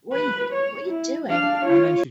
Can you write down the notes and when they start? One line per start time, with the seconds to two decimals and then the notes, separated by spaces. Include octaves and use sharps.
0.13 B4
0.53 C#5
0.88 E4
1.27 D4 F5
1.65 F4 C#5